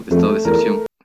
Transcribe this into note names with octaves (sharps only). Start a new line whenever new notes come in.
F2 A3
E2 A#4